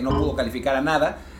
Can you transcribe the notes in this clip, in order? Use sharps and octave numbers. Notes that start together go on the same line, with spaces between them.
B1 E2 C#3 D4 B5 C6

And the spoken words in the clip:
no pudo calificar a nada,